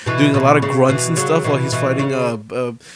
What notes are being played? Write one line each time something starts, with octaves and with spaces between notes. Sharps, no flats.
B2 E3
B2 E3
C#3
B2 E3
C#3 F#3
B2 E3
B2 E3
C#3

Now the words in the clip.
doing a lot of grunts and stuff while he's fighting uh, uh